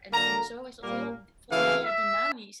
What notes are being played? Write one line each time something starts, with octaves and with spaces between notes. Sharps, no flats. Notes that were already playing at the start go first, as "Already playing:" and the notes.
D3 F#3 A#3 A#5
A#2 G3 A#3
F#2 C#3 E3 A3 F5
E5